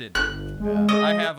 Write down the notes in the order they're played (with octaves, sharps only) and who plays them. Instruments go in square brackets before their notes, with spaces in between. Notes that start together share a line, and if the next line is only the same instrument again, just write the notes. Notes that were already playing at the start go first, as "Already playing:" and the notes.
[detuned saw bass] G1 [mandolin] F#6
[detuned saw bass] G#3
[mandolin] D#5